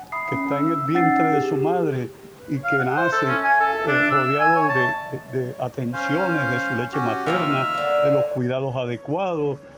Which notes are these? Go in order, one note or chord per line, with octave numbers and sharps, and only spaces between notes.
B5 D#6 C7
C#4
E6
C#4 D#4 F#5 E6 A6 C7
G4 G#4
F5
F#5
C5
A4
C#4
G#5
A4
D4
E6
G#5
C#5
A5
C#4 C5 F5
C#4 F#4 G4
D#3 F3 A#3 E5 F6
D3 A#3